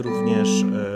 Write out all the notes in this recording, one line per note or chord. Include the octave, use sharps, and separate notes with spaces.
G3 B3 A4 D6